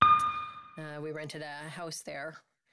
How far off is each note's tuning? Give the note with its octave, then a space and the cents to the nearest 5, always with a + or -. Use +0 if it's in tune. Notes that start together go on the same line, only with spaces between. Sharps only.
D#6 -45